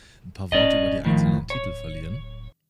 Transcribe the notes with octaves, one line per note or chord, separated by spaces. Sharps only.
D1 C#4 D5 D#5
A2 D#3 F3
C#5